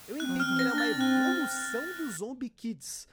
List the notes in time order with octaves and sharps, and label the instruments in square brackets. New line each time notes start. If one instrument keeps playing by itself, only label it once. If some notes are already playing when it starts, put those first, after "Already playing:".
[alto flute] C4 [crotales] F#6
[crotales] F6
[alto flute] C4
[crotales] A#6
[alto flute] D4
[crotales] A6
[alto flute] C4 [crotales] F#6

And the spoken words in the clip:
Eu entendo uhum. que ele é uma evolução do Zombie Kid Kids.